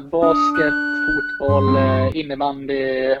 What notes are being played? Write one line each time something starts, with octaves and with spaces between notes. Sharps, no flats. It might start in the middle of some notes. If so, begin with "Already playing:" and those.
D4 D#6
F#6
G2 C6
F3 C4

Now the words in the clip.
basket, fotboll, innebandy,